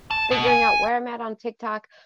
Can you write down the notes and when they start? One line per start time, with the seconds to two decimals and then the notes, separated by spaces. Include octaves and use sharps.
0.11 A5
0.31 B2
0.48 G#5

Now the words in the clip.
figuring out where I'm at on TikTok